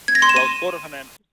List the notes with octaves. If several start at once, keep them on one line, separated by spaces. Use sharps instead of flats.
G#6
A#6
C6
E7
D#7